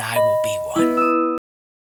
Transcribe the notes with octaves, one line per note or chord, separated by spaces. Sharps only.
D#5 B5
B3 E4
D#6 E6